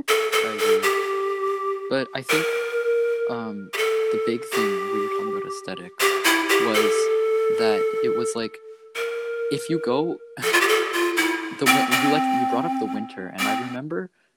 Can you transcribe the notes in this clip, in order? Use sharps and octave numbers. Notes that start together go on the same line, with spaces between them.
A4
A4
A4
G4
A#4
G4
A4
G4
G4
E4
G4
A4
A#4
A4
F4
G4
A4
F4
E4
C4
C4
C4